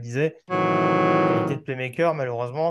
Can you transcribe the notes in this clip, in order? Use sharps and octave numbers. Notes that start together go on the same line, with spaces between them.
A2 C3 D#3 E3 F#3